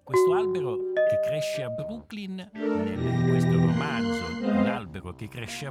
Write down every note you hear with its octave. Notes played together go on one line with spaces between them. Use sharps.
F#4
D#5
A3 D4 A4 A#4
E2 B2 E3 G4 A#6
A#3 C6 F#6 C7
G#3 B3 C4 C5 D#5 F5